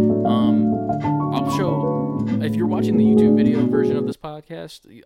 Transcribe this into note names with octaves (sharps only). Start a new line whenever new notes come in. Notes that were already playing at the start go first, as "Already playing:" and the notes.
Already playing: A2 F#3 D4 D5
A3
A2 F5
D4
F#3
A3
D3 F5
D3 A5
F#3 C#6
C#4
C#6
D3 B5
D3 C#5
F#3 B4
C#4
A2
A2
G#3
D4
F#4
A2 G#4
A2 G#4
G#3 F#4
G#4
D4
B2
B2
F#3 G#4
B3